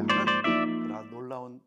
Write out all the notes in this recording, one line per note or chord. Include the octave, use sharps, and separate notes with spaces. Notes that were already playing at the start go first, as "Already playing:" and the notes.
Already playing: G#2 F3 A#3 D#4
C5 D5
C5 D5
F3 A#3 D#4 D5 E5